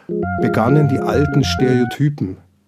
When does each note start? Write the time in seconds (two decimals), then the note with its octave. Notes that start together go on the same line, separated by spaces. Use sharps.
0.09 F3 G#3
0.23 F#2 F5
0.38 F3 G#3
0.54 G#2
0.68 F3 G#3
0.84 G#2
0.98 F3 G#3
1.13 F2 F5
1.28 C#3 G#3
1.43 F2 F5
1.59 C#3 G#3 F#5
1.74 A#2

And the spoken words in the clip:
begannen die alten Stereotypen